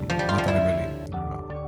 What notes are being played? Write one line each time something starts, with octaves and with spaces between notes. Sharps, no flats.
F3
G3
F4
F3
E4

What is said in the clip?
მატარებელი